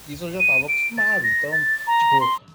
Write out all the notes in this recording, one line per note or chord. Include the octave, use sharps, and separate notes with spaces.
D#7
D7
A6
A#6
A6
A#5
C6